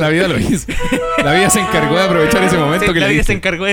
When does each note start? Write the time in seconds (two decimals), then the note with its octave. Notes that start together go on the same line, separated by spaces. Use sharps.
0.80 B4
1.02 E5
1.26 F#5
1.38 F#4
1.67 A3
1.96 D5
2.15 A#4
2.34 B3
2.51 D#4